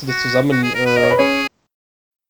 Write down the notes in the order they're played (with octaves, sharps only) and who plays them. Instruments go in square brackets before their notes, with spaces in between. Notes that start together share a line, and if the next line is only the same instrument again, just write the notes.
[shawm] F#4
F#4
G#4
A#4
B4
[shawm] A#4 [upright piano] D#5
[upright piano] C#5
B4
[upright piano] C#4 C#5 [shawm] G#4